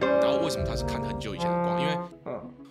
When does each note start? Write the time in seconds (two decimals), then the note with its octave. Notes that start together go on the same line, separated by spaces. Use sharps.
0.01 G3 C#4 C5
0.73 A#3
1.36 F3